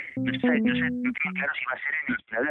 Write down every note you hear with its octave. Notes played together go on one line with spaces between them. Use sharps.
B2 G3 C4
B3
A3
B3
E2 D3 F#3
F#3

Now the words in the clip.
no, sé, no, sé, no tenía claro si iba a ser en el Hospital de